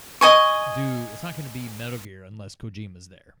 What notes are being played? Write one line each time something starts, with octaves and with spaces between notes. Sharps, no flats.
D#5 G#5 C#6